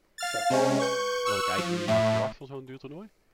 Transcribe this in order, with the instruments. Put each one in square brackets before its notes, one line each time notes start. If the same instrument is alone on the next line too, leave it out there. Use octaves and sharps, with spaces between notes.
[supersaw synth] F5 F6 A6
[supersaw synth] C3 G#3 C#4 [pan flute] C5
[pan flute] B4 [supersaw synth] C#6 G6
[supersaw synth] C#6 E6 F#6
F3
[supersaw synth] A2 [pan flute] E5